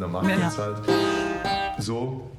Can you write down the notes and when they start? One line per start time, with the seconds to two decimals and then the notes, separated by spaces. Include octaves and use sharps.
0.24 D#4
0.88 F3 G#3 D#4 E4 G4
1.45 G3 G5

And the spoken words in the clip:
Da machen Ja. wir es halt so.